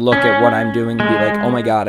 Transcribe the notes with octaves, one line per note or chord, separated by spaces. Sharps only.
C#4
G#3